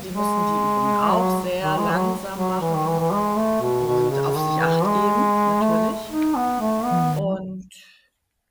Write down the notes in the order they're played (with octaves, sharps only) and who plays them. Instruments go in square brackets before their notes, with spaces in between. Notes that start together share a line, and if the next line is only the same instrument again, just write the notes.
[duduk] G#3
F#3
D#3
G#3
E3
F#3
F#3
E3
D#3
E3
E3
G#3
A3
B2
B2
C#3
D#3
E3
G#3
A3
D#4
B3
A3
B3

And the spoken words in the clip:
Die müssen die Übungen auch sehr langsam machen und auf sich Acht geben, natürlich. Hm. Und